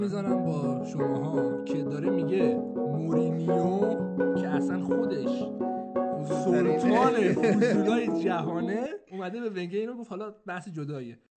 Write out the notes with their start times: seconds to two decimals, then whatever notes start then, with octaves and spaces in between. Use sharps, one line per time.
0.10 E3
0.27 B3 F#4 C#5
0.45 E3
0.63 B3 F#4 C#5
0.80 G#3
0.98 C#4 G#4 B4
1.15 G#3
1.33 C#4 G#4 B4
1.51 G#3
1.69 C#4 G#4 B4
1.86 G#3
2.05 C#4 G#4 B4
2.22 G#3
2.40 B3 F#4 A#4 C#5
2.57 G#3
2.76 B3 F#4 A#4 C#5
2.93 G#3
3.12 B3 F#4 A#4 C#5
3.29 G#3
3.46 B3 F#4 A#4 C#5
3.64 F#3
3.82 C#4 G#4 B4
3.99 F#3
4.17 C#4 G#4 B4
4.35 F#3
4.53 C#4 G#4 B4
4.70 F#3
4.88 C#4 G#4 B4
5.05 G#3
5.24 B3 F#4 C#5
5.41 G#3
5.60 B3 F#4 C#5
5.77 G#3
5.95 B3 F#4 C#5
6.13 G#3
6.30 B3 F#4 C#5
6.48 B3
6.65 D#4 F#4 A#4
6.83 B3
7.01 D#4 F#4 A#4
7.19 B3
7.36 D#4 F#4 A#4
7.54 B3
7.72 D#4 F#4 A#4
7.90 A#3
8.07 E4 G#4
8.26 A#3
8.43 E4 G#4
8.60 A#3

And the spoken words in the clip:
می‌زنم با شماها که داره میگه مورینیو که اصلا خودش. سلطان فضولای جهانه اومده به ونگر اینو گفت حالا بحث جداییه.